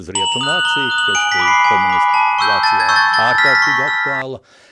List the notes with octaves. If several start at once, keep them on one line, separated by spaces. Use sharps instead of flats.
A#5 F#7
F7
D#6 F#6
F#7
A#5 G7
D#6 F#6
F#7
G#5 D7
B6
B5 D6
C7
G#5
B5 D6
A5
C#6 E6 G6
A5 A6
G#6
C#6 E6 G6
A6
C#6 A6
F6 B6
A#6
B6
C#6
F6